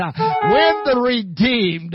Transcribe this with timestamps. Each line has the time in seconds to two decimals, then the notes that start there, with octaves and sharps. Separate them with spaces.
0.19 A4
0.30 F#5
0.41 G#4